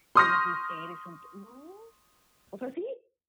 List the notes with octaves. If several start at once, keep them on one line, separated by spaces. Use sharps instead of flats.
C6 C#6 D#6 F6 G6 A#6